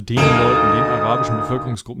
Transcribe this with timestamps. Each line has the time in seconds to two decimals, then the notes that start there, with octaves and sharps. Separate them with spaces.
0.17 D2 A#3 D#4 A4 A#4 D#6 E7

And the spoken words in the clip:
den Leuten, den arabischen Bevölkerungsgruppen,